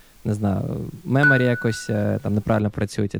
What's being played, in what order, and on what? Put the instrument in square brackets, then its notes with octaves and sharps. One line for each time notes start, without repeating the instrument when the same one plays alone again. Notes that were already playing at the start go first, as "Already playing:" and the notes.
[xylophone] F#6